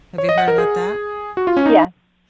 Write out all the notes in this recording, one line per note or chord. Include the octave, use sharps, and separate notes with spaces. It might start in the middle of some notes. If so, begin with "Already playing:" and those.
C#5
D#5
F#5
A#4
G#4
F#4
F4
C#4
D#4